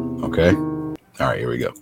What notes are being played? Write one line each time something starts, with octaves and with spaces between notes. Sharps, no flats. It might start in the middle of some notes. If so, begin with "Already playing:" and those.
Already playing: E2 C3
E2
D#3